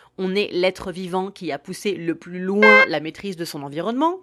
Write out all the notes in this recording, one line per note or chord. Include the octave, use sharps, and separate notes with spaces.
C5